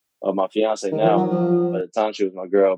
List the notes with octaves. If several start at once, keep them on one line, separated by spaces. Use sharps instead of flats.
D#3
F3
F#3
F3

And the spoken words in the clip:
uh, my fiance now, by the time she was my girl.